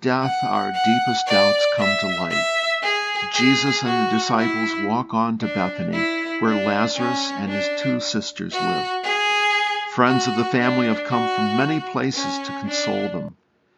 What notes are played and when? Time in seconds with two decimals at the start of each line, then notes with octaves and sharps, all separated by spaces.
0.23 F#5
0.74 F#5
1.26 D5
1.78 E5
2.30 E5
2.82 G#4
3.34 G#4
3.85 F#4
4.37 E4
5.41 D4
5.93 E4
6.45 D4
6.96 C#4
7.48 D4
8.52 F#4
9.04 G#4
10.07 F#4
10.59 D4
11.11 F#4
12.15 C#4
12.66 D4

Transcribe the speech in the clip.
death, our deepest doubts come to light. Jesus and the disciples walk on to Bethany, where Lazarus and his two sisters live. Friends of the family have come from many places to console them.